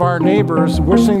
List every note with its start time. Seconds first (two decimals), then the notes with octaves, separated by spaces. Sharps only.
0.03 C3
0.21 F3 C4 D#4
0.38 C3
0.57 F3 C4 D#4
0.74 D#2
0.92 D#3 A#3 F4